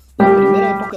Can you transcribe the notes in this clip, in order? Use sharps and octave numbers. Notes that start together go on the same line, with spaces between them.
G3 G4